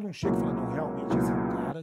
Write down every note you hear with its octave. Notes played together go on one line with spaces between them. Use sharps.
C#2 B2 F#3 A#3 E4
C#2 B2 F#3 A#3 E4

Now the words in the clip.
não chega e fala, não, realmente esse é um cara